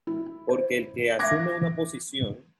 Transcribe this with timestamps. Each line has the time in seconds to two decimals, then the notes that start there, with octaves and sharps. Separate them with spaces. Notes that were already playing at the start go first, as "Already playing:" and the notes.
0.07 E4
0.49 C5
1.19 E5 F5 D6 F#6 G#6 A#6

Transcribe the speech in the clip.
Porque el que asume una posición